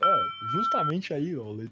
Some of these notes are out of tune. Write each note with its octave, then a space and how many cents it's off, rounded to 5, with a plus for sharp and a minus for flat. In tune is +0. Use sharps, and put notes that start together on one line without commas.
E6 +35